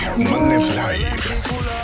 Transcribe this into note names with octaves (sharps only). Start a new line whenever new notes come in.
A#3
C#4
D#4